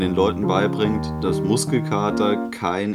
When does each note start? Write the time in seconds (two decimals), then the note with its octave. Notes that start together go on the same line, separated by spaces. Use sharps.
0.02 F2
0.43 C#3 F3
0.84 D#2
1.26 D#3 G3
1.67 D#3
2.09 A#3 C#4 F4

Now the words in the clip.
den Leuten beibringt, dass Muskelkater kein